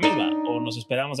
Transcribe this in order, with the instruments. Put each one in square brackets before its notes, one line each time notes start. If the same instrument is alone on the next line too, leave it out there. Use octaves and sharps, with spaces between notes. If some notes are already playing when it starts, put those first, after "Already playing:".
[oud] D4 D#4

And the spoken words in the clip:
misma, o nos esperamos